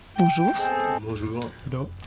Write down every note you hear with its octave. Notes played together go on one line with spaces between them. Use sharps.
G5
G#3 B3 C4 G#4 A4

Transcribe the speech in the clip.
Bonjour. Bonjour.